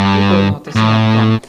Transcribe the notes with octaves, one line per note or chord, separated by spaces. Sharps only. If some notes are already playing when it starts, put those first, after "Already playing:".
Already playing: G2
A2